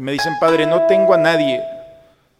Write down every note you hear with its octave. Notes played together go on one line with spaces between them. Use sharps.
G#5
E4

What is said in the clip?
me dicen, Padre, no tengo a nadie.